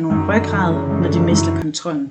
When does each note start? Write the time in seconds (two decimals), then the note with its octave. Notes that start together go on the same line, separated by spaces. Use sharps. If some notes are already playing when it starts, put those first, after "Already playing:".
0.10 F#2 D#3 D#4
0.30 F#2
0.40 D3 D4
0.51 E3
0.70 C#3 C#4
0.91 F#2 D#4
1.02 D3 D4
1.12 F#2 D4
1.23 D#4
1.31 F#2 E3 E4